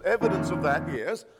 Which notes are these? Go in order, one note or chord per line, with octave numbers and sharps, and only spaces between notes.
F2 C3 D#3 A#3 C#4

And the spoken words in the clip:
Evidence of that is